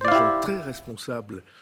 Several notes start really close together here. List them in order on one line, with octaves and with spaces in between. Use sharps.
C5 D5 F5 E4 G4